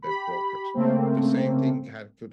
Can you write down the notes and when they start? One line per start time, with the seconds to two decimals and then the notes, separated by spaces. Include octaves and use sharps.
0.02 G4 B5
0.74 C#3 A3 A#3 C4